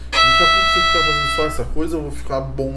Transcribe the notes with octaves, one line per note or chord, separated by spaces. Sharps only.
E5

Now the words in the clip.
Que daqui a pouco se eu ficar fazendo só essa coisa, eu vou ficar bom